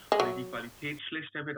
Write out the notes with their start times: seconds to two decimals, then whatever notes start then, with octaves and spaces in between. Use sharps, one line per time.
0.12 G#3
0.20 F#3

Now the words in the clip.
oder die Qualität schlechter wird.